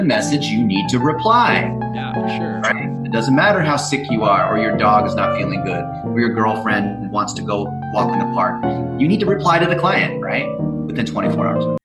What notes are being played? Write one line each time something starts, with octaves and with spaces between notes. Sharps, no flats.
G#5
G#2 E3 A3 D4 G5
A5
E2 B2 F#3 G#5
A5
C2 B2 F#3 A3
G#5
G5
A#2 F#3 A3 G#5
G5
G#5
C#3 F3 A#3
A5
G#5
G5
G2 D3 G3 G#5
F#5
G5
C#2 C3 D#3 F#3 E5
E5
F5
E5
D5
F#2 C#3 F3 A#3
D5
C#5
D5
E2 C3 D#3 D#5
F5
G5
A2 F3 A#3
G5
F#5
G5
C2 A#2 F#3 B3 D4
F#2 C#3 F3 A3
F#5
G5
C3 F3 A#3 A5
A5
G#5
E2 B2 G#3 C#4 F4 F#5
D#2 D3 F3 D#5
E5
C5
B4
C3 D#3 F#3 A3 C#4 A#4
B4
C#5
D5
D#2 D#3 G3 A#3 D4
E5
A2 E3 G3 A#3 D#4 D#5
D5
C5